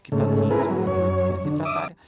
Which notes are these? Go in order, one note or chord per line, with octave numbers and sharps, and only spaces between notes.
G#2 C#3 A3
C4 E4 G#4 A#4 B4
F#3
F#2 C#5
D3
E5 D6 D#6